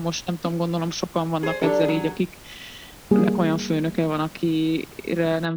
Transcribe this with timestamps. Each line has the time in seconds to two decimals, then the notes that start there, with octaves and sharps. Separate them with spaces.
1.43 G#4 C5
1.61 F#3 D4 G4 A4
1.85 F#3 G#4
3.11 G3 A#3 G#4